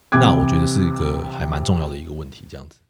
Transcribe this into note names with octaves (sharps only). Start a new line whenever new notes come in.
C2 C3 E3 D6 F#6 G#6